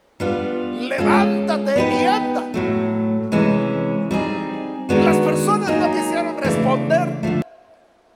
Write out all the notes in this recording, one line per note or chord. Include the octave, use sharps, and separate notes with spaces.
G3 B3 D4 F4
G#3 C#4 F4 A4
B3 D#4 G4 B4
A2 F#3 A3
C3 E3 G#3 C#4 E4
G3 C4 D#4 G#4
D#3 G#3 B3 D4 F#4
F#3 A#3 D#4 G#4
C#3 E3 A3 D4
D3 F3 A3